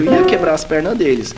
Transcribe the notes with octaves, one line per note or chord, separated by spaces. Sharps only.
C4
F4
F#4